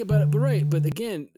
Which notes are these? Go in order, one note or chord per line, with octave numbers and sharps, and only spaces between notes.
D3